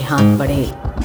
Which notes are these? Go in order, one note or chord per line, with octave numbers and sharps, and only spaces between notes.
G#2